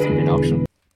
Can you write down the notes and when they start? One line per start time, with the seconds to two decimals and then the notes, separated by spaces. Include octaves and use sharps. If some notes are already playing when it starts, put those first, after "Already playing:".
Already playing: D3 G#4 B4
0.09 E2
0.31 E1